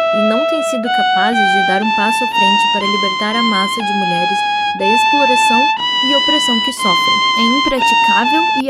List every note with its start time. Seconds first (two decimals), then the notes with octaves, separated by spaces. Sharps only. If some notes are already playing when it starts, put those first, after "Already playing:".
Already playing: E5
0.86 F#5
1.35 G5
1.85 A5
2.34 A#5
2.83 C6
3.33 C6
3.82 G#5
4.81 A5
5.80 B5
6.80 C6
7.79 A#5
8.28 A5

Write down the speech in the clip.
e não tem sido capazes de dar um passo à frente para libertar a massa de mulheres da exploração e opressão que sofrem. É impraticável e